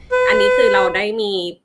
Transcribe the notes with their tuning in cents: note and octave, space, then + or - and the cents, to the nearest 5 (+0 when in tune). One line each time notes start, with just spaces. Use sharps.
B4 +35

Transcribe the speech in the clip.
อันนี้คือเราได้มี